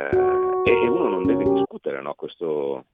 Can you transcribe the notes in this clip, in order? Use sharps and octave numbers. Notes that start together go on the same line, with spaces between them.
F#4
A#4
C#4
G4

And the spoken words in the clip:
eh, e, uno non deve discutere no, questo...